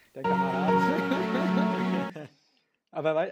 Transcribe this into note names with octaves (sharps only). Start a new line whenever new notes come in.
F#3 A#4
C#4
A#4
F#3
A3
F#3
C#4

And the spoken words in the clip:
der Kamerad. aber,